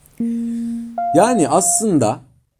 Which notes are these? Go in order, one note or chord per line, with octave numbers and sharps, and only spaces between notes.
A#3
F5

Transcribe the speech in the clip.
Yani aslında